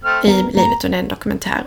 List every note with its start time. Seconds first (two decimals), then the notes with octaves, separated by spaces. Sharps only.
0.04 A3 C4 F6
0.27 D2 B3 A#4
0.57 A3 A#3 A#5